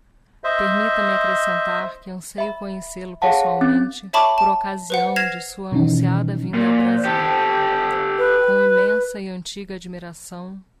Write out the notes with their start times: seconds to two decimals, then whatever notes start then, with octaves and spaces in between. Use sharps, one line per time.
0.44 C5 D#5 E5
2.38 E5 B5
3.22 G#4 A4 C#5 F5 F#5 A5
3.61 C4 C#4 A6
4.13 C#5 E5 A5 B5 C#6 D6
4.38 A5
4.90 B4 C5 F#5
5.16 F6 G#6 A#6 C7 E7 F7
5.72 B2 D#3 E3 C#4 D#4
6.54 A#2
6.81 C5
7.05 G4 A4
8.18 B4